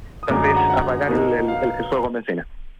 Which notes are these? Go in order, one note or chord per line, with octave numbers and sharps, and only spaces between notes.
D#6
F#2 D3 G#3 D4 A#5 D6
A#5 D6
F#5 A#5
F#5
B2 A#3 D#4
F5